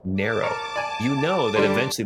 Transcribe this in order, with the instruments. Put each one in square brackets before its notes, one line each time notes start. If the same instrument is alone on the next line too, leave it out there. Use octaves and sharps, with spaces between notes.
[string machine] A5 D6
[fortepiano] A#4 C#5
D5 G#5
[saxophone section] D3 G3 [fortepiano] D4 C6